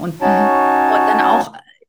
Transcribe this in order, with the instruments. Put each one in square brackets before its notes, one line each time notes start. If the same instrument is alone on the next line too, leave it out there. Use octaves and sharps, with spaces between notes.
[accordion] C#4 D#4 F#4 C#5 A5